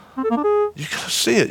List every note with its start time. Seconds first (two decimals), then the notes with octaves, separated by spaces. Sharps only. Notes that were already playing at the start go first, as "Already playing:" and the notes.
0.17 C4
0.24 A4
0.31 A#3
0.37 D4
0.44 G#4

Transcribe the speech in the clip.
You can see it.